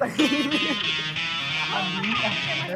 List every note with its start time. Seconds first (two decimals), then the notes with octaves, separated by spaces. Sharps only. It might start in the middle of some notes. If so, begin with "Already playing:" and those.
0.20 A3
0.52 G#3
0.84 D#3
1.17 E3
1.40 C#3
1.50 D#3
2.16 B2
2.32 C#3
2.47 C#3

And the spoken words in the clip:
aja. oh takutnya Mas